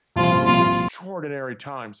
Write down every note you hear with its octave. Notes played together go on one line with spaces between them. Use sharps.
C2 A#2 F3 C4 F4
C2 A#2 F3 C4 F4